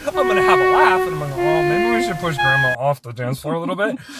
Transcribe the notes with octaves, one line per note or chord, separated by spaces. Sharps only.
F#4
F4
G#5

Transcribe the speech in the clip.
I'm gonna have a laugh and I'm gonna go, oh, maybe we should push grandma off the dance floor a little bit.